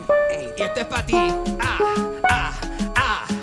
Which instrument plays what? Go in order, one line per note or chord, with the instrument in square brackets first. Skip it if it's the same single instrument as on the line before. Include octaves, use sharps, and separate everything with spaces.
[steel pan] D5
D#5
F4
G#4
F#5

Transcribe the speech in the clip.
Y esto es para ti. Ah, ah, ah,